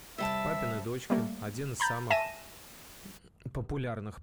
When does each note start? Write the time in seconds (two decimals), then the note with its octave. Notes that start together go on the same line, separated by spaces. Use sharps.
0.18 C3 G3 E5 A5
1.10 G3 A3 A#3
1.80 A#5 B5 G6 A6
2.10 E5 G#5 A5 A#6 D#7 E7